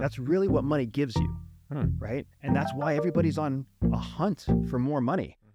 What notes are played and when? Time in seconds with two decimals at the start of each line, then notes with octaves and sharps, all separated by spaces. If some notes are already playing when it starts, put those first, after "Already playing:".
Already playing: A#1 A2
0.49 A#1 A2 G3 C4
1.16 G1 F2 C3 E3 A#5 D6
1.82 G1 F2 C3 E3
2.48 G2 E3 G3 A#3 G5 A#5
2.65 E5 G5
2.81 D5 F5
2.98 A#4 D5
3.15 G2 E3 G3 A#3
3.82 C2 A#2 F3 A#3
4.48 C2 A#2 F3 A#3 G4